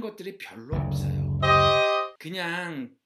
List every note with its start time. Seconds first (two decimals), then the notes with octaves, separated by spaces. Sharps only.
0.72 F#1 D2
1.42 G4 C5 D#5